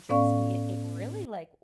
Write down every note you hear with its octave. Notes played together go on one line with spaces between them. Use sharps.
A2 B3 C#4 D5 F5 C#6